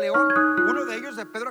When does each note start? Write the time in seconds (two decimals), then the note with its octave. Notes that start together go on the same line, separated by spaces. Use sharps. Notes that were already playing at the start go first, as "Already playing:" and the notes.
Already playing: C#5
0.14 D#4 C#6 F6
0.30 G#6
0.36 D#4 D#6 F#6
0.57 F4 F#6